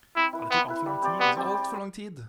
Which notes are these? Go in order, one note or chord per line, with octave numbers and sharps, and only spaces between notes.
C4 E4
E4 B4
B3 C4
E4 B4
G3
C4 G4 D5
G3 B3
C4 G4 D5
C4